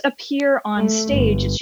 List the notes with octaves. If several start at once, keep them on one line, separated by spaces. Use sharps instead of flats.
A3
G1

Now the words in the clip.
appear on stage, it's